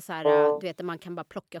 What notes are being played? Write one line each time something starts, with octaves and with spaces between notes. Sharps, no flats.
D3